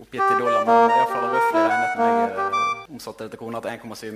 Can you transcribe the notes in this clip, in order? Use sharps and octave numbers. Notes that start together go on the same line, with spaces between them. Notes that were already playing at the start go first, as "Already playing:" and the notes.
G4
D5
A#3
A#5
G4
A#4
E4
F#5
A#3
G4
D6